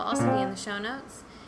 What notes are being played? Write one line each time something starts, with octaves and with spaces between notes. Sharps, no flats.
C#4
A#2
C4